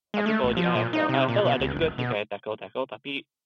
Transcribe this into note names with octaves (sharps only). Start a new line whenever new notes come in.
G#3
A3
A1
F3
A#2
D#4
C3
A#2
B2
C#2
F1
B2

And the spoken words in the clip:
Tapi kalau di AFL, AFL ada juga sih kayak tackle-tackle, tapi